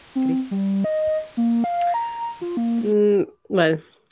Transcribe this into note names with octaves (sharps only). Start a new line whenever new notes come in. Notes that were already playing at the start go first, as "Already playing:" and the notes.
C4
G3
D#5
A#3
F5
A#5
F4
A#3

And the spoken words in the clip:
Chris? Mm, bueno,